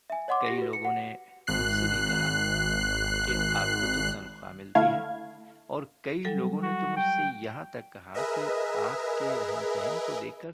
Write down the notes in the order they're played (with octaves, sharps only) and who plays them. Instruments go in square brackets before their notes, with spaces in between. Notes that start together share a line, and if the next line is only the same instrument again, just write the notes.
[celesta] E5 G#5
C#5 D#5 F#5 C6 D6
G4 A#6
F#4 B4
C#7
F#5
[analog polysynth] G#1 F#6 C7
[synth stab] D3 A3 E4 F5 G#6
[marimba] F#3 G3 A4
[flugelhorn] F#4
G5
[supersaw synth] G#4 A#4 B4 D#5 E5